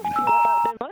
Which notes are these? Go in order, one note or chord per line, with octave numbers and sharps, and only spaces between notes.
G#5
E6
A#5